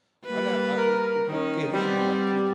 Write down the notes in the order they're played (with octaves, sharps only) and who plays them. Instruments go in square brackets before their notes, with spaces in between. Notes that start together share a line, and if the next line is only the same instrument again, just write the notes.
[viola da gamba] G3 A#3 B4
[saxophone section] A#4
[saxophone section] D#3 [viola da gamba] C#4 D#4
[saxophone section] G3 [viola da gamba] B3 C4